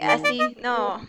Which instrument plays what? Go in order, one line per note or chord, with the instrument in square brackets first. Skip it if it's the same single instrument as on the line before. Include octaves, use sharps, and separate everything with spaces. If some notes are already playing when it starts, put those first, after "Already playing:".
Already playing: [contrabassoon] D#3
[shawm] D5
D5
D#5